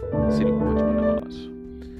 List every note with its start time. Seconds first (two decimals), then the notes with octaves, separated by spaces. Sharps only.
0.03 B4
0.12 D2 D3 A3 D5
0.28 B4
0.44 B4
0.60 D2 D3 A3 A4
0.76 D5
0.92 D5
1.02 D5